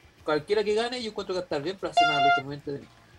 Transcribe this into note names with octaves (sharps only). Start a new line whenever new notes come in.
F5